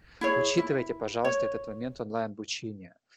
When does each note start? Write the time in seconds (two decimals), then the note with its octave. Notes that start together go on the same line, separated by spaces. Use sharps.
0.21 E4 G#4 C#5
0.57 E4
1.25 C#5